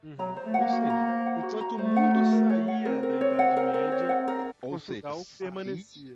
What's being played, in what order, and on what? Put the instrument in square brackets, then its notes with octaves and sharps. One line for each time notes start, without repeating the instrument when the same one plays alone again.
[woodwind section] F#3 [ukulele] A#5
[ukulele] C5
[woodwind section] A3
[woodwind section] A#3 [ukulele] F#5
[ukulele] F#4
A#5
C5
F#5
F#4
A#5
[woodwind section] A3 [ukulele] C5
[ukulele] F#5
F#4
A#4
C#5
F#5
[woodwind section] C4 [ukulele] A#4
[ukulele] A#4
C#5
F#5
A#4
A#4
C#5
F#5
A#4